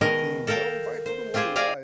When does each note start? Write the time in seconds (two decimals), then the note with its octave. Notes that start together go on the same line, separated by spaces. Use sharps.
0.01 B2 D#3 G#3 A#4 D#5
0.47 A4 A#4 F5 G5 A5
1.06 C5
1.34 C4 F4 G4 G#4 C5
1.56 G#4 D5 F5 A#5